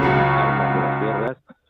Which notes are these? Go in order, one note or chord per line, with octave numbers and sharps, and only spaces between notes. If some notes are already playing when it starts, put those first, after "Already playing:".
Already playing: C#2 C#3 F#3 C#6